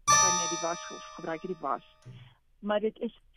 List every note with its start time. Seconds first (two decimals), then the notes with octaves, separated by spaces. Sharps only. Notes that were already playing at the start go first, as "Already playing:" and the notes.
0.08 D#5 A5 D6